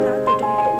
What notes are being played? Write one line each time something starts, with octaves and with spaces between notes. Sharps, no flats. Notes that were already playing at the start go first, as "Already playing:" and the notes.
Already playing: C3 G#3 C4 D#4
C6
G#5
G#5